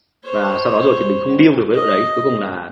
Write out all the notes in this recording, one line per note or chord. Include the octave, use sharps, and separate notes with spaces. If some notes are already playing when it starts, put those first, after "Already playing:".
C5 C#5
D#5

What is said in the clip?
Và sau đó rồi thì mình không điêu được với đội đấy cuối cùng là